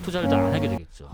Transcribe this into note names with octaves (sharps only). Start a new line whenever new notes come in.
G2 A#3 C#4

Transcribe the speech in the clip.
투자를 더 안 하게 되겠죠.